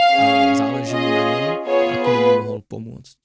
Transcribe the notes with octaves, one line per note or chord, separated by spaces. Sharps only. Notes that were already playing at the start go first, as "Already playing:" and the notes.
Already playing: F5
C#4 G#4
C#4 F4 G#4 D#5
B3 F4 G#4 C#5
B4